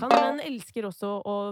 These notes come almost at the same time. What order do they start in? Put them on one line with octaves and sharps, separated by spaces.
A#3 D#4 D4